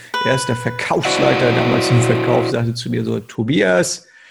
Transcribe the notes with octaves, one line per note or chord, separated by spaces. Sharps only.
B4
E4 F#4 C5 D5 D#5 F#5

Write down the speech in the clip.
erster Verkaufsleiter damals im Verkauf sagte zu mir so, Tobias,